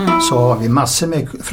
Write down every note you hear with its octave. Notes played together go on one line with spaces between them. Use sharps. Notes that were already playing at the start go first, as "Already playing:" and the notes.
E4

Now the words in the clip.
så har vi massor med